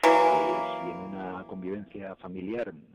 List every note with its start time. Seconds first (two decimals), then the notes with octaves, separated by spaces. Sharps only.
0.03 E3 F#3 A#3